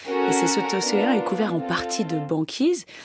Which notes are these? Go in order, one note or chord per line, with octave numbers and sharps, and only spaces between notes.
C#4 F#4 A4 A#4
B3 D4 F4
C4 F4 A4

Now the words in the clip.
Et c'est cet océan est couvert en partie de banquise.